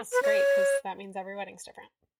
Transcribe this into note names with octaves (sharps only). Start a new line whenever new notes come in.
B4
C#5